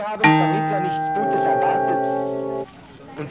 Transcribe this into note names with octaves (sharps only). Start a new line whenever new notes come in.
D#3 G5 A5 A#6
C3 A3 C#4